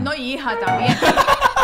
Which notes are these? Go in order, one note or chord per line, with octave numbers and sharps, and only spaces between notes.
A#4
A#2 F#5